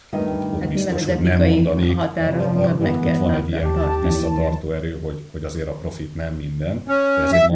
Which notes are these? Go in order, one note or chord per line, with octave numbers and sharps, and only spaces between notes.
D2 G2 D#3 G4 D#5
C3 F3
E3 B3
D#2 G4 A5
C#4
E5